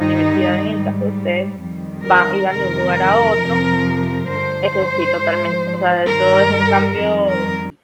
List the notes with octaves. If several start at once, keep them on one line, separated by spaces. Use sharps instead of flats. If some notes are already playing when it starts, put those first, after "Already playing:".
Already playing: G2 D#3 G3 D#4
G#2 G3
F2 D#3 G3
A#4
F2 C3 D#3 G3 A#4
F2 C3 F3
G2 D3 F3 C5
G#2 F3
G2 D#3 G3 A#4
F2 D#3 G3
A#4